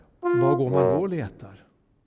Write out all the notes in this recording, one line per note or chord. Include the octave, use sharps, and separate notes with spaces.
F4
F#2